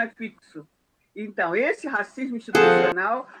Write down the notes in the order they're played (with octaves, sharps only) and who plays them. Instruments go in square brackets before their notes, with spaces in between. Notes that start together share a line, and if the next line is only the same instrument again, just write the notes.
[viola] F3 C4 [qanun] G#4 A4 [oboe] F#5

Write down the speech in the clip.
é fixo. Então, esse racismo institucional,